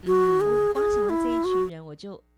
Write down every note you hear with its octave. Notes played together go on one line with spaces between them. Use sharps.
F#4
G#4
G#4
E4
F#4